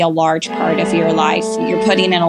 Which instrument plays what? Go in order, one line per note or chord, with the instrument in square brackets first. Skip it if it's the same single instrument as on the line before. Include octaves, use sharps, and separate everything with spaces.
[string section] G3 B3 G#4 [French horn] A3
[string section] G3 F#4 A4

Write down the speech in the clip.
a large part of your life. You're putting in a